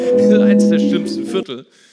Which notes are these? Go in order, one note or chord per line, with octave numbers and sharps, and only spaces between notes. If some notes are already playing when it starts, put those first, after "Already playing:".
Already playing: B3 F4
G#3
G#3
E4
C#4
E4
A#3